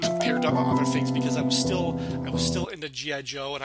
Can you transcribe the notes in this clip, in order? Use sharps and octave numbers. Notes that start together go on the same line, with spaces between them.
F3 E5
B3 F5
G5
C3
A5
C3 B5
C3
B3
C3
E2
E2
C3
E2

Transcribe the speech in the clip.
compared to other things because I was still I was still into GI Joe and